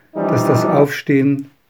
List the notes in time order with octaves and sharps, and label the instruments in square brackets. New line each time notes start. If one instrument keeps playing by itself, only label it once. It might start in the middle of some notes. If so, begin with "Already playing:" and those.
[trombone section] E3 F3 G3 C4 D4 D#4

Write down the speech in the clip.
dass das Aufstehen